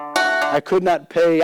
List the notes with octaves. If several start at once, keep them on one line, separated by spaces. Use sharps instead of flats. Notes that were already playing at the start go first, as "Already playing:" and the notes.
Already playing: D3
A3 F#4
D3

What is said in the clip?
I could not pay.